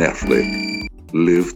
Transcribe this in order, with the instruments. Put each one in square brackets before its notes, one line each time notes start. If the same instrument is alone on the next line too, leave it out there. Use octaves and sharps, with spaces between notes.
[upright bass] G3 [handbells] A3 C#4 D#4 [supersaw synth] D7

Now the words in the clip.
Affleck, Liv